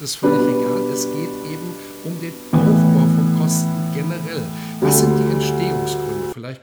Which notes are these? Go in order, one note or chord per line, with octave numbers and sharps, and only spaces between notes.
B2 G3 D4 B4
A2 E3 B3
D2 D3 G3